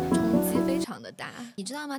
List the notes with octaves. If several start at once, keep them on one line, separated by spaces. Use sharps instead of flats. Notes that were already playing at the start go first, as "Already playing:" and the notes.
Already playing: E2 C#3 F#4
F#3 E4
F#3 D4
F#3 E4